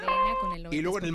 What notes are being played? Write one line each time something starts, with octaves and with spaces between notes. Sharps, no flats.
C5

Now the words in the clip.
la arena con el y luego en el 90%.